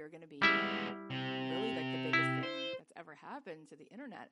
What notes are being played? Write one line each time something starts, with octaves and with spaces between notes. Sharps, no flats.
G3 G#3 B3 E4 E5
C3
E4
C5